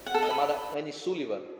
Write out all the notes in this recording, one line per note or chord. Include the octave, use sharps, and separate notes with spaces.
F#5
A4
D#5
B5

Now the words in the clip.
chamada Anne Sullivan.